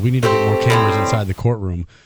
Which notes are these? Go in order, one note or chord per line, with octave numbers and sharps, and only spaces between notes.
A3 C4 G4 C5
A2 G3 C4